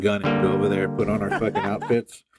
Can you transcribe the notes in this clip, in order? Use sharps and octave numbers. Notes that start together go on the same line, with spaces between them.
D3 G3 A#3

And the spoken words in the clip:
gun it and go over there and put on our fucking outfits.